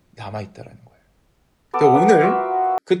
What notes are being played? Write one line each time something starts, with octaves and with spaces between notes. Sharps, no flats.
B3 A4 D6
B3 A#4 B4 D6
F4 F#4 E5 F5